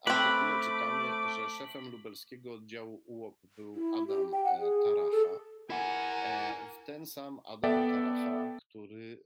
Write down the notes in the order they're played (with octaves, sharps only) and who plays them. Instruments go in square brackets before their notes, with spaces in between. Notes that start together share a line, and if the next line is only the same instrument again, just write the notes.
[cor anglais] A3 [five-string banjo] C4 B4 [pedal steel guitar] B5 [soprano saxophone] D6
[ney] E4
G4
G5
F#5
G#4
A4
[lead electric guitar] E4 F#5 [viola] A#4 G#5
[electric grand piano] B3 A4 D5 E5 G5